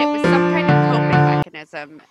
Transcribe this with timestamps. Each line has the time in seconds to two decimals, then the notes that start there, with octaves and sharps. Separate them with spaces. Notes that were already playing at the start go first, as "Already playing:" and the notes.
Already playing: D4
0.24 F3
0.69 D3
1.13 D3